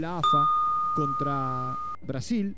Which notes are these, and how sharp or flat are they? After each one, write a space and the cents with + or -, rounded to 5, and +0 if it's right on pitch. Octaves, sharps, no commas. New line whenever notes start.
D#6 -25